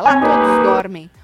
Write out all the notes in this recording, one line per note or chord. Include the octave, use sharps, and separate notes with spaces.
C4 C#5 G#5
A#3 D#4 G4 B4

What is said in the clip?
Lá todos dormem.